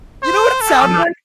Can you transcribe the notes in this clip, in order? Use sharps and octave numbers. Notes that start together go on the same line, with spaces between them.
C5
A4